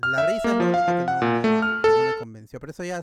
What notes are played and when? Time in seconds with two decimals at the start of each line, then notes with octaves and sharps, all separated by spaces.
0.03 F6
0.18 E5
0.44 A#3
0.60 F3
0.74 F5
0.88 F3
1.08 F#5
1.22 A#2
1.44 A3
1.62 F6
1.84 A4